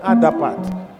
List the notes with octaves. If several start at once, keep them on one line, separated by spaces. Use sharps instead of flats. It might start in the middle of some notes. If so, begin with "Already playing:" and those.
A#3
E4
G4
F#3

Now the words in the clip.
add that part.